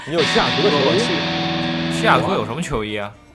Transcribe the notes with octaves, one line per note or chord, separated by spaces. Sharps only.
E2 F#3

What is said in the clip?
你有西雅图的球衣？我去西雅图有什么球衣啊？